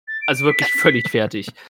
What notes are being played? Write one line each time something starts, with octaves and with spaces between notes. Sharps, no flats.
A6
D7
D7
B6